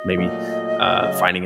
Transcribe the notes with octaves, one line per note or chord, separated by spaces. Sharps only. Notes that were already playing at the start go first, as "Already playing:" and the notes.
Already playing: D#5
A#2 F#3 A3
C#3 F#3 A3 C#4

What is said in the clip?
maybe uh, finding